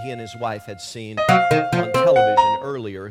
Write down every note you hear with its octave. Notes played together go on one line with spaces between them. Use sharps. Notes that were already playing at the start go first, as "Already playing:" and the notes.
Already playing: F5
D#5
F#3 F5
D#3
F3
C4
F#5
A#5